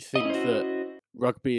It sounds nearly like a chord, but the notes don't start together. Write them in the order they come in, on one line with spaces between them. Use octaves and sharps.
D#5 E4 C#4 C5 F#4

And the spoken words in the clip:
think that rugby